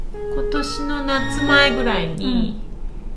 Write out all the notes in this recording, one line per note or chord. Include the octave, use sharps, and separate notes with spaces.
G#4
A#4 E6
A1 C#4 A#6
G4 D#5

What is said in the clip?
今年の夏前ぐらいに